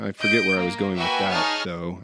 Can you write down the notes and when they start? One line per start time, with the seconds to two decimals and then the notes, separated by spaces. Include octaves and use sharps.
0.19 D#5 G6 D7
0.56 A#3
0.96 A#3 F#4 B4 E5 G5 G#5
1.30 D#4 G#4 C#5 A5 F6